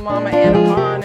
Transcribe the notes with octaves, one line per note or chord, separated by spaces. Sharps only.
A#2 D4
D4 F4
F3 G#3
F4 G#4
C3 G4 A#4